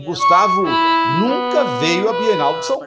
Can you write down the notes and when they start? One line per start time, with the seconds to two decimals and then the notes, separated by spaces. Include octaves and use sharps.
0.20 C#6
0.66 E4 B5
1.28 B3
2.10 B4